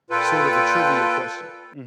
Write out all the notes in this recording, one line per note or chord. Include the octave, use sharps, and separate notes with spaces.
A#2 F4 A4 B4 G5